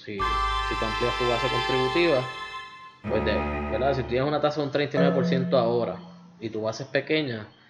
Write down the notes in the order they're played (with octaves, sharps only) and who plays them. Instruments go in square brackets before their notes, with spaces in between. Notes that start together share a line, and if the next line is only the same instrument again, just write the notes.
[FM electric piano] G#1 G6 [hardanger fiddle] G4 A4 [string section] C6 E6 A6 [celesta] D6
[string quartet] D2
[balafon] F3 B4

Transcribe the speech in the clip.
Si, si tú amplias tu base contributiva, pues de, ¿verdad? Si tú tienes una tasa de un 39% ahora y tu base es pequeña,